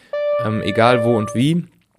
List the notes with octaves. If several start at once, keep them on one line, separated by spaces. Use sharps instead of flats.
D5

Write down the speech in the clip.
ähm, egal wo und wie.